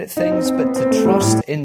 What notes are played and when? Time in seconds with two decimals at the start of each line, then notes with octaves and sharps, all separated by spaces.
0.17 D#4
0.32 C4
0.46 C4
0.61 B3
0.76 C4
0.91 A3
1.05 G3
1.20 A2